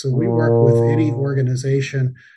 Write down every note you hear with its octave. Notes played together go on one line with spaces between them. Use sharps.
A#2